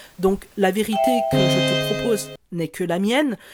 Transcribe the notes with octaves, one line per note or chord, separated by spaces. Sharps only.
E5 G5
D3 C4 G#4 C5 D#5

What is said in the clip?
Donc la vérité que je te propose n'est que la mienne,